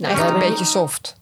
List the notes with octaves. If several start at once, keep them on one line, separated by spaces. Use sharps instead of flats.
G4
C#4
D#4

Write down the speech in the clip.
Nou, Echt we een beetje niet... soft.